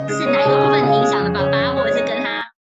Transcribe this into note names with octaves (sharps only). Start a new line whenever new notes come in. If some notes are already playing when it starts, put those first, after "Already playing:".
Already playing: C#3 D#5
G#3
D#4 C#5
C#3 G#4
C#3 G#4
G#4
C#3 F4
G#3 G#4
F2
C#3 C#5
F2
G#3 C#5
D#4
D#4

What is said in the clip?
是哪一个部分影响了爸爸，或者是跟他